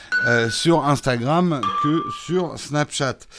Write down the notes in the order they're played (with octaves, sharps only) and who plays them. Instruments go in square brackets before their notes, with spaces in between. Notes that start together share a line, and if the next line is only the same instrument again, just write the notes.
[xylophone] F#6
D6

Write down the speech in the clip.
euh, sur Instagram que sur Snapchat.